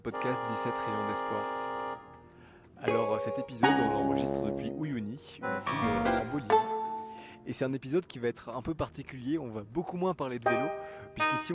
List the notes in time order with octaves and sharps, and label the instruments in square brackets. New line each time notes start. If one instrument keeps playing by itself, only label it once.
[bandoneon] C4 G#4 A#4 D5
[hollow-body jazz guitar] G#4 B4 C#5
[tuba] C#2 [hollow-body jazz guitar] C#4 G#5 [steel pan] F#5 A#5
[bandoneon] F#3 C4 B4
[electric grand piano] A1 C#6 D6 [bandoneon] E4
[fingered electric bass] F#1 A#3 [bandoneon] A#4 F5
[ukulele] E4 F4 G5 [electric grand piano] G4 B4 C5
[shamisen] A3 A4
[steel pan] G4 D#5 G5
[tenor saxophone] D#4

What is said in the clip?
podcast 17 rayons d'espoir. Alors euh, cet épisode on l'enregistre depuis Uyuni, une ville euh, en Bolivie. Et c'est un épisode qui va être un peu particulier, on va beaucoup moins parler de vélo, puisqu'ici